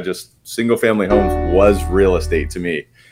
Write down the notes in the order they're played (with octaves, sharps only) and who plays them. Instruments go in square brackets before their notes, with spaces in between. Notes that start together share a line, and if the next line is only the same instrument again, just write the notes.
[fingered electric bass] D#1 [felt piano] D4 F#4